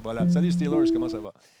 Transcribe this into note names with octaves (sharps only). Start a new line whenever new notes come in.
F3
E4